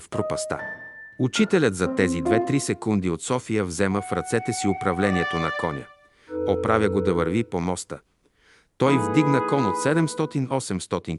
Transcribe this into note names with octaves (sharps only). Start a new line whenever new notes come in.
D#5
A6
F6
C4
F4
F#5
D5
F2 D#4 A4 B4
F3 A#3 D#4 E4 G#4 A4 B4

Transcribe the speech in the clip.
в пропаста. Учителят за тези 2-3 секунди от София взема в ръцете си управлението на коня. Оправя го да върви по моста. Той вдигна кон от 700-800